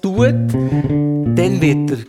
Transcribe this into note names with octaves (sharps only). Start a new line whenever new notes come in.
A#2
C3
D3
C3
D3
A#2
C3
D3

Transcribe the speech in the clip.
tut, dann wird er